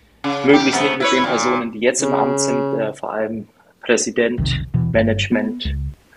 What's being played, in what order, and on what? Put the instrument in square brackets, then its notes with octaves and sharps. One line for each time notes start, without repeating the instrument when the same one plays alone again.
[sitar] C#3
D#2 G4
C3 A3 B3
E4 B4 C#5
A#2 D#3
[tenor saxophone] C#3
[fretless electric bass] F1 B1 C3 D#3
D#1 B2 E3
G1
B3
C#2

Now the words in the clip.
Möglichst nicht mit den Personen, die jetzt im Amt sind, äh, vor allem Präsident, Management,